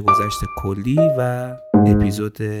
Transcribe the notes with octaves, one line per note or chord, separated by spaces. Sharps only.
D6
D#5
G#2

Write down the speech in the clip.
گذشته کلی و اپیزود